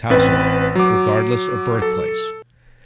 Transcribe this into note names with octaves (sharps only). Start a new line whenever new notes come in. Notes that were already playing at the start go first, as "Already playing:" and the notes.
A1 C4 B4 A6
F#3 D6
A4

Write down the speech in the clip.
household, regardless of birthplace.